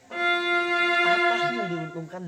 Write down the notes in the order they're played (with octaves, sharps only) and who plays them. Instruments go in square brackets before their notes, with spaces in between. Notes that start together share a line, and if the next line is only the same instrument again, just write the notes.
[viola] F4 F5